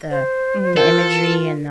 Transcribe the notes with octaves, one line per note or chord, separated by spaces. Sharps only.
C5
F4 A4 A#4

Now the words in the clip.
the mm-hmm. the imagery and the